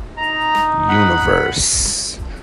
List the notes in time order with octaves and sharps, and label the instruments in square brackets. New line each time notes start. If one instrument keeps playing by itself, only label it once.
[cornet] D#4 [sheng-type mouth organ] A#5
[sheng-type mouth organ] F#5 B5